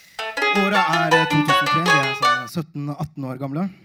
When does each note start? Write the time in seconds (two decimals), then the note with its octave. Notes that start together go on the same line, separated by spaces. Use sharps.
0.19 A3
0.37 C#4 G#4
0.55 G#4
0.74 C#5 F5 A5
0.93 F4
1.11 B4 F#5 A5
1.30 D4
1.48 F#4 C#5 F#5
1.66 D4
1.86 G#4 C#5 G#5
2.03 G#4
2.22 D5 F#5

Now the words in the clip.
Året er 2003. Vi er sånn 17-18 år gamle.